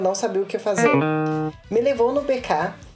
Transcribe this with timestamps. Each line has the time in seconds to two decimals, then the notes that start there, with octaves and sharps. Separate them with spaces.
0.78 A#3
0.86 D4
0.93 C#3
1.01 D#3